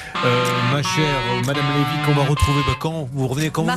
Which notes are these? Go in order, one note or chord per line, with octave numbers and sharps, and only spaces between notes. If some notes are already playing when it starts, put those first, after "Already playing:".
F3 G3
F#3
D3
A4 C5